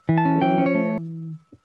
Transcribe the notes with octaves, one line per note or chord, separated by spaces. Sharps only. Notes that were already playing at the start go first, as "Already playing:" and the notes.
E3
A5
C#4
E3 G5
C#4
C#5
A3